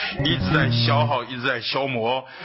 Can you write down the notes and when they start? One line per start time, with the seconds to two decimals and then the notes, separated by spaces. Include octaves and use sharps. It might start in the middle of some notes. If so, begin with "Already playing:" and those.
0.19 C#3
0.30 C3
0.40 F#2
0.51 D#3
0.62 A#2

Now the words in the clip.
一直在消耗，一直在消磨。